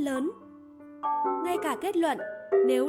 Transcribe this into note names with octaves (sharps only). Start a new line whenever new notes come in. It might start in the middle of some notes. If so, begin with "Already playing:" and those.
C#6
D5 G5 A5 D6
C#4 F#4 B4 G5 E6
G#4 A4 C5
C5 D5 D#5
G4 G#4 A#4 B4 E5 F5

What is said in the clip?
lớn. Ngay cả kết luận, nếu